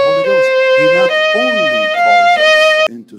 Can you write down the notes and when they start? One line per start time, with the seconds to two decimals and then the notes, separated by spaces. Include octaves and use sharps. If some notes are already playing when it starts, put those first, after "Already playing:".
Already playing: C#5
0.27 C5
1.11 D#5
1.96 F5
2.38 D#5